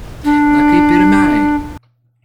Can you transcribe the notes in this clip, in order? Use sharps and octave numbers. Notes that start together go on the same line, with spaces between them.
D4